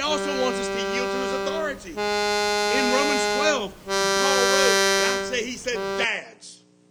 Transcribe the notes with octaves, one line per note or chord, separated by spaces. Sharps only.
G3
G#3
G3
G3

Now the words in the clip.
also wants us to yield to his authority. In Romans 12, Paul wrote, and I say he said, Dads.